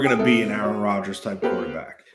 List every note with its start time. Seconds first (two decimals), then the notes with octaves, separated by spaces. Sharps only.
0.04 G#4 G5 D#6 D7
0.19 C3 A#3 B3 E4 A4
0.62 F#4 C#5
1.42 A#3 B3 G4 A4 B4 C5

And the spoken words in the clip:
going to be an Aaron Rodgers type quarterback.